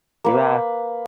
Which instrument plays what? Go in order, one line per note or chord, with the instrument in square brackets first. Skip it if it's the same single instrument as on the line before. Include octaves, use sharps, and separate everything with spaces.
[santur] A#3 B4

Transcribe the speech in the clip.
iba